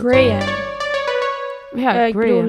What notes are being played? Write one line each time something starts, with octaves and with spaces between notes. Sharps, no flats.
G1 G2 E3 C#5
D5
C#5
D5
C#5
B4
C#5